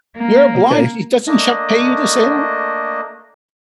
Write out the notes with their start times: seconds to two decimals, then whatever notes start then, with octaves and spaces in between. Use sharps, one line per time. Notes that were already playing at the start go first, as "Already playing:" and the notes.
0.17 A#3
1.27 A3 A#3 D4 D#5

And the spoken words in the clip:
You're obliged. Doesn't Chuck pay you to say that?